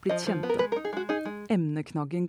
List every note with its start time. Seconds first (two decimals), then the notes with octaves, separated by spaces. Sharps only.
0.09 F3 D#5
0.27 F3
0.43 B3
0.49 A#4
0.59 G#3 B4
0.72 A#4
0.76 D#4
0.85 G#4
0.93 G#3 F#4
1.09 D#4 G#4
1.25 G#3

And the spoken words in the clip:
blitt kjente. Emneknaggen